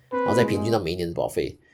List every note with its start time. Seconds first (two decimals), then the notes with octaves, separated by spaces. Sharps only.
0.12 C4 B4
0.26 A2
0.41 G#3
0.54 G#3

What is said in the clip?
然后再平均到每一年的保费，